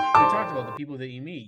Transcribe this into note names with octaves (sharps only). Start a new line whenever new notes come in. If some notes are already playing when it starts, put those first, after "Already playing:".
Already playing: G5 C6
A5 D6